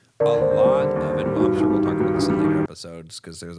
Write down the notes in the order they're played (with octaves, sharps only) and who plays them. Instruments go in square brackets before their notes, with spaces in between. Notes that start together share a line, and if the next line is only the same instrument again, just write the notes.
[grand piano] D3 [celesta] A#4 D5
[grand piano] D#2
[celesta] C5
[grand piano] C4
[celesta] C5
[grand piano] G3
D3
D#2
C4
G3
[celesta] D#4
[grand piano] G2 [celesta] F#4
[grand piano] A1 [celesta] D#4
[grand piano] G3
[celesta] D#4
[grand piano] D#3
[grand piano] G2 [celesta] F#4
[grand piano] A1 [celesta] D4
[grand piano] G3
[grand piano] D#3 [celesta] D#4